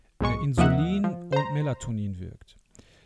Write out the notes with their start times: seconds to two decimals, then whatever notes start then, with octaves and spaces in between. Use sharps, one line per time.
0.21 B1 G#2 G#3 C#6
0.57 D#2 F3 A#3 D#5 E5 F#5
1.04 F3
1.32 C5 A#5